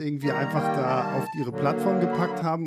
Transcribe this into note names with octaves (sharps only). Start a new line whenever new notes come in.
D#3 G3 A#3 A#5
G5
A5
D3 F#3 A#3
B5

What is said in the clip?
irgendwie einfach da auf ihre Plattform gepackt haben,